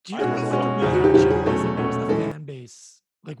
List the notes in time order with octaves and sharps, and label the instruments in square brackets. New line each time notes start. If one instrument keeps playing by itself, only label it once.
[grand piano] B2 G#3 C#4 F#4 [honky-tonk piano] G#4
[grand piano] B2 G#3 C#4 F#4
[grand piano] E2 C#3 F3 [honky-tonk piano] G#4
[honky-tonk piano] F#4
G4
[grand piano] E2 C#3 F3 [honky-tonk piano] G4
[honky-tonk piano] G#4
[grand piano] B2 F#3 A3 C#4 [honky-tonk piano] A4
[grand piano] B2 F#3 A3 C#4
[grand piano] E3 G#3 [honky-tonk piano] A4